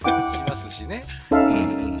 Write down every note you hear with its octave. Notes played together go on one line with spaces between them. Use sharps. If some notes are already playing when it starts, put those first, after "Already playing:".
E4 F#5 G5 D6
C#4 D#4 A4 E5 F5